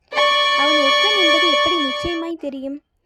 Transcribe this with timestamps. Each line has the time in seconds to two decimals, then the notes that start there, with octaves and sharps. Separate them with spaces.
0.12 D5 C#6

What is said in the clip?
அவன் ஒற்றன் என்பது எப்படி நிச்சயமாய் தெரியும்?